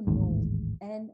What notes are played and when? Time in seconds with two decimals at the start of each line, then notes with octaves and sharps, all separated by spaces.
0.07 A1 D#2 G#2